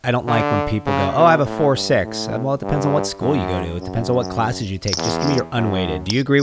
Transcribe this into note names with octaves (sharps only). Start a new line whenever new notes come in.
D3
C#3
B2
A2
G2
A2
G2
F#2
F#2
E2
F#2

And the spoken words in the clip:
I don't like when people go, "Oh, I have a four six. Um, well, it depends on what school you go to. It depends on what classes you take. Just give me your unweighted. Do you agree